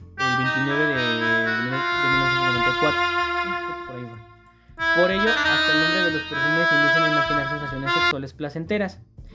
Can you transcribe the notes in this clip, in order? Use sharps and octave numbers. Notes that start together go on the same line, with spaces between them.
G4
D#4
E4
D#4
E4
F#4
F4
E4
E4
D#4
D4
D#4
E4
F4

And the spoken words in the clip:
el 29 de, de mil- de 1994. Bueno, creo que por ahí va. Por ello, hasta el nombre de los perfumes inducen a imaginar sensaciones sexuales placenteras.